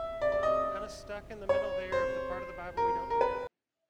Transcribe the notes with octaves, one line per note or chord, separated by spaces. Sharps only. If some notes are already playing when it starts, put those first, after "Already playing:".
Already playing: E5
D5
D5
D#5
C#5
C5
A#4
A#4
B4